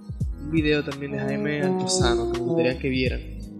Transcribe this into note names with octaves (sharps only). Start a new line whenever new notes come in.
G#3
F#3
F4
E3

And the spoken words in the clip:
video también de Jaime Altozano que me gustaría que vieran.